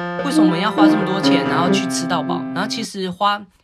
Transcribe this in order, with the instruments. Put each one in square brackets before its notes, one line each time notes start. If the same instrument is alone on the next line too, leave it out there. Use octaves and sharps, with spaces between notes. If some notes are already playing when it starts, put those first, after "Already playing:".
Already playing: [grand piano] F3
F3
[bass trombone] D#4
[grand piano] G3
[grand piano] F3 [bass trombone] D#4
[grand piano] D#3
F3
[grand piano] C#3 [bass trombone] C#4
[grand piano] C3
[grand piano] C3 [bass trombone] G3
[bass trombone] F3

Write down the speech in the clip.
为什么要花这么多钱，然后去吃到饱？然后其实花